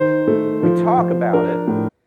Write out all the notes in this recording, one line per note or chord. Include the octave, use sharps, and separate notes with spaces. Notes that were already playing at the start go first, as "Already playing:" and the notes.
Already playing: D#3 C5
A3
F3
F3
D4 A#4
A2